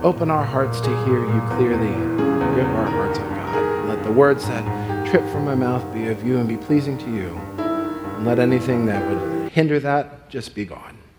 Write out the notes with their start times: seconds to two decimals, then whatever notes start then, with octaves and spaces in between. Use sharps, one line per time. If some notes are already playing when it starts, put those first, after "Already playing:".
Already playing: E2
0.15 A#2
0.38 A#2
0.60 A#2
0.83 A#2 G#4
1.06 A#2
1.28 A#2
1.50 E2
1.73 E2
1.96 E3
2.18 C#3 G#4
2.41 E2
2.64 E2
2.85 D#3 A#4
3.09 G2
3.31 G2
3.47 A#4
3.53 D#3 G#4
3.76 D#3
3.98 G2
4.21 D#3
4.43 G#2
4.66 G#2
4.88 D#3 G4
5.11 D#3
5.33 G#2
5.56 D#3
5.79 G2
6.01 G2
6.24 D#3
6.46 D#3
6.69 G2
6.91 D#3
7.14 G2
7.36 G2
7.58 D#3 E4
7.82 D#3
8.04 G2
8.27 E3
8.49 G2
8.71 G2
8.94 E3 G4
9.16 E3